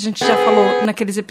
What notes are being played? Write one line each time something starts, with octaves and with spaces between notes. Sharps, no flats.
B3 C4 G#4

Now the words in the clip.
gente já falou naqueles,